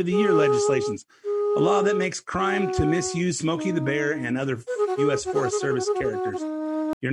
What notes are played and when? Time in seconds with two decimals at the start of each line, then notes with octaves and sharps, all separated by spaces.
0.10 G#4
1.24 G#4
2.39 F#4
3.54 D#4
4.68 B4
4.77 G#4
4.87 F#4
4.97 G#4
5.25 F#4
5.34 G#4
5.42 F#4
5.51 G#4
5.60 F#4
5.68 G#4
5.77 F#4
5.85 G#4
5.94 F#4
6.03 G#4
6.11 F#4
6.33 F#4
6.39 D#4